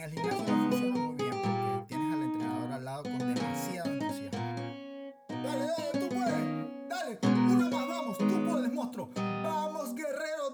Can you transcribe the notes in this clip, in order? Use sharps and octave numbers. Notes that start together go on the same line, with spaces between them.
A#4
G#4
G4
E4
C#3 G#3 B3 D#4
B4
A#4
G#4
G4
A#2 G3 A#3
D#4
B2 A#3
B3
B3
C#3 E3 G3 A#3 C#4
C#4
D#4
C#4
A#2 A#3 B3
C#4
B2 A#3 D#4
E4
C#4
B3
D#3 A#3 C#4
B2 G#3 B3 C#4
A#4
B4
C#5
D#3 G#3 B3
A#2 G3 B3 D#5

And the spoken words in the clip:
el gimnasio no funciona muy bien porque tienes al entrenador al lado con demasiado entusiasmo. Dale, dale, tú puedes. Dale, una más, vamos, tú puedes, monstruo. Vamos, guerrero,